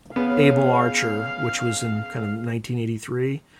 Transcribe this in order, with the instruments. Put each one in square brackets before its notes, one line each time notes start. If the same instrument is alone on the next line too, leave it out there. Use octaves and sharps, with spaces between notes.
[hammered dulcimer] C#3 [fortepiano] B3 [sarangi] F5